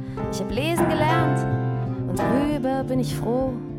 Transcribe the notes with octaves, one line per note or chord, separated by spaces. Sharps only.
G#3 A4
C2 F2 G#2 B2 E3 F3
E4 F4 A4 C5 F5 F#5
E2 D#3 E4 D5 D#5 G#5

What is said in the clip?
Ich habe lesen gelernt und darüber bin ich froh.